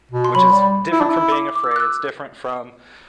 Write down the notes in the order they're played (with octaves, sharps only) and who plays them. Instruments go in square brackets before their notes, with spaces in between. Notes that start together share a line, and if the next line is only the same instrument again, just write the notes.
[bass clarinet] B2
[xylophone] C6
[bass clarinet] F#3 [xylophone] B5
[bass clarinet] G3
E4
D4
E4
[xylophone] D6
D6
E6
D6
F#6
E6